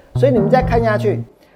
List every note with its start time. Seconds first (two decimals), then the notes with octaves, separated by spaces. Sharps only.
0.15 B2
0.37 D#3 G3 A3 A#3
0.61 G1 C#2 A#2 E3
0.81 A#2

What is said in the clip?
所以你们再看下去，